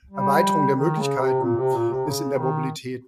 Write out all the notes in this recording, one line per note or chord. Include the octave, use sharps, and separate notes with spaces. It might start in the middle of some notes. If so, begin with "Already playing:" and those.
G3
D#3
C#3
C3
A#2
C3
A#2
C3
C#3
D#3